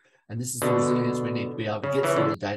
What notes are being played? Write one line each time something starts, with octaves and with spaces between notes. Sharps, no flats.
B2 D3
C#3
C#3 E3
D3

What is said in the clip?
And this is the resilience we need to be able to get through the day